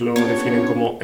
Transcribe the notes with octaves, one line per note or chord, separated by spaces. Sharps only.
A#3 B3 C#4 D4 G4 A4 C#5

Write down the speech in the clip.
lo definen como